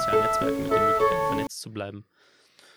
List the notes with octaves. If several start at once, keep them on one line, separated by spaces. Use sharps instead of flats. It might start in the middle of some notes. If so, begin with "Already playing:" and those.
Already playing: E5
A4
C#4
A4 E5
A4 C#5
C#4